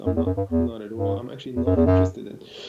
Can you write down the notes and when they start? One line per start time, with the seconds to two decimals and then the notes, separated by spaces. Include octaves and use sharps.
0.06 F#2
0.16 E2
0.26 F#2
0.37 G2
0.51 E2
0.96 G2
1.56 E2
1.66 F#2
1.76 E2
1.86 F#2